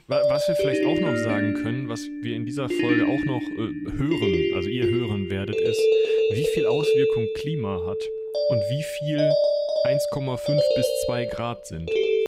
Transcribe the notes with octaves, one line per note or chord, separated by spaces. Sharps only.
D5
D5
G4
D#4
F4
A#3
D4
F4
D#4
D4
D#4
F4
G4
F4
F4
A4
A#4
A4
A#4
A4
A#4
A4
A#4
A4
A#4
A4
D5
D#5
D5
D#5
D#5
D5
D5
C5
A#4
C5
A4
G4
A4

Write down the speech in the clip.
Wa- Was wir vielleicht auch noch sagen können, was wir in dieser Folge auch noch äh, hören, also ihr hören werdet, ist, wie viel Auswirkung Klima hat und wie viel 1,5 bis 2 Grad sind.